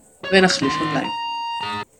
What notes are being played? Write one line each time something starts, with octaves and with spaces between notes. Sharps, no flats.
C#5
D#3 C6
A#5
G#4 A#5